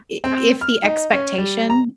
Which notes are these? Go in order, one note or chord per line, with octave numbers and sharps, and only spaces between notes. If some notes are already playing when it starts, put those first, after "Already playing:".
C4
F6
D#4
C#4
G3
A#5